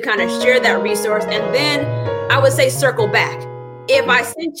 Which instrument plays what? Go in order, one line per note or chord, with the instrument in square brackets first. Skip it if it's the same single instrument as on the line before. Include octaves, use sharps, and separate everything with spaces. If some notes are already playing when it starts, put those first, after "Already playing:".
[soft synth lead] A#3 [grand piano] A#4 C#5
[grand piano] B4 D#5
[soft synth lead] G#3 [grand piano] A#4
[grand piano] G#4
[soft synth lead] F#3 [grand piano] A#4
[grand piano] E5
D#5
[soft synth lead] E3 [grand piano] C#5
[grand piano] G#4 B4
[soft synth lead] C#3
[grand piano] B4 D#5
[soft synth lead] A#2
[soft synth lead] G#2 [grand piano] A#4 C#5
[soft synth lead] A#2
B2
C#3
[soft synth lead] B2 [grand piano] G#4 B4
[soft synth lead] G#2 [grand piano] A#4